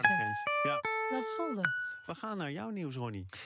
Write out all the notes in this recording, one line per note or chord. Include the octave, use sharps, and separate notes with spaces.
G#5
D5
A4
F#6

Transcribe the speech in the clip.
Harde grens, ja. Dat is zonde. We gaan naar jouw nieuws, Ronnie.